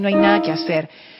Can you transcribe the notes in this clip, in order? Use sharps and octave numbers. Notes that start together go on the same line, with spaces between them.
D#4 E4 D#5 F5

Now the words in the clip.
no hay nada que hacer.